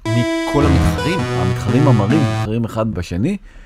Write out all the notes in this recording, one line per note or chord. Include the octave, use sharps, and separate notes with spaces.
E4
E2 G#2
B4
B2
B2
A2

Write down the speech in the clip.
מכל המתחרים. המתחרים המרים שמתחרים אחד בשני.